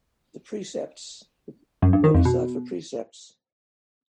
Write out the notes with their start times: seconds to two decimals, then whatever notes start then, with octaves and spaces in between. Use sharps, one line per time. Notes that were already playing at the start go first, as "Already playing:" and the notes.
1.82 F#2
1.93 G2
2.04 D#3
2.15 F2
2.25 B2